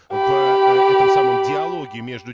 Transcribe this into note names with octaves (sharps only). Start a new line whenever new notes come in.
G4 B5